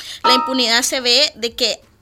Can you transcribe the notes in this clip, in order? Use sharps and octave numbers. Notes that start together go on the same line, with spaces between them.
A#5 D#6 E6